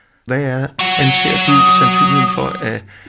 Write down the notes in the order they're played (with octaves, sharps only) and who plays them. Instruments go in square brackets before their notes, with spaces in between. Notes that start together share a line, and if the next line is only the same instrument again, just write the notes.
[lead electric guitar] F#3 F#5
[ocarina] D#6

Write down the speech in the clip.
Hvad er, anser du sandsynligheden for, at